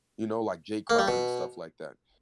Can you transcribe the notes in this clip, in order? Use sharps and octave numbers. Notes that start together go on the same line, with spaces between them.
A#3
G3
B2